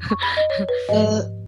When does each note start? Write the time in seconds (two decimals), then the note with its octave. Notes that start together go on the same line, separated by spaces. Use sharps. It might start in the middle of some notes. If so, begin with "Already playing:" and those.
Already playing: F2
0.10 C#6
0.23 B5
0.37 D#5
0.50 C#5
0.69 B4
0.89 G#2 F3 D#5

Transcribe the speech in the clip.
Uh,